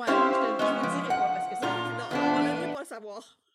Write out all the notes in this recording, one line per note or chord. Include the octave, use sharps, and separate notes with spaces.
C4 C#4 E4 G4 C5 F5
G#3 B3 C#4
F3
F#5
A#2 F4 A#5
E2 B3 D4